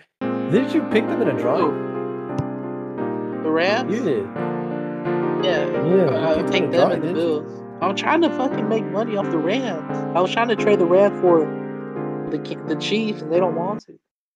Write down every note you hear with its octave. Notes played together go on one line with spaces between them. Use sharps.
A#2 G#3 C4
D4
A#2 G#3 C4 D#4
D4 F4
D#4 G4
A#4
F4 G#4
C3 G3 C4 F4 G#4
F4 G#4
C3 G3 C4 D4
D4 F4
A#2 G3 A#3 D#4 G4
C4 D#4
A#2 G3 A#3
D3 F3 A#3 D4
D4
D3 F3 A#3 D4 F4
D#4 G4
F4 G#4
G#4 C5
C3 G3 C4 A#4 D5
D#4 G4
D#4
D4
C3 G3 C4
A#2 G3 A#3
A#2 G3 A#3 D4
D4 F4
D3 G3 C4 D#4 G4
D3 G3 C4
D3 G#3 C4
D3 G#3 C4 F4 G#4
F4 G#4
D3 G#3 C4 G4 A#4
D3 G#3 C4 F4 G#4
D3 F3 A#3
D3 F3 A#3 F4 G#4